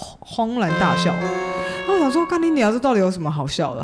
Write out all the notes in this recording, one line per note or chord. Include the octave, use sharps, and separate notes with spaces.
F2 C5
F#3 F4 C#5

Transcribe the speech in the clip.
轰然大笑，那我想说，干你娘，这到底有什么好笑的？